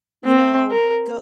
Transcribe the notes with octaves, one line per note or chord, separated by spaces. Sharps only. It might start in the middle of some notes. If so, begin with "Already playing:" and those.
C4
A#4